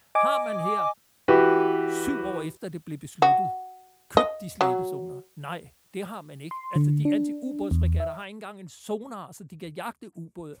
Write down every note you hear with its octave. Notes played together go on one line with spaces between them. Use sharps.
D#5 G#5 D6
E3 F#4 G4 B4
F#4
D#5
F#3
C6
D3
D4
E2
E5